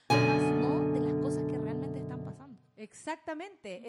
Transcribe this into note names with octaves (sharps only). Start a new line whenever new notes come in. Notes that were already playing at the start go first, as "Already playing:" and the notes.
F#2 B2 D3 G#5